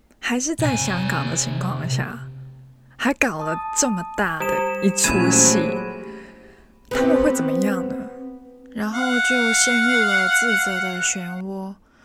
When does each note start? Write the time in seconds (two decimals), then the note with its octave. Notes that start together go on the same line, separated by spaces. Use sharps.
0.59 C3 G#5
3.40 A5 D#6
4.40 G3 G4 E7
5.04 A#2 E3 F#3 A3 C#4 G#5 B5
5.31 G4 G#4 C5
6.91 B3 C4 G4
8.94 F5 F#5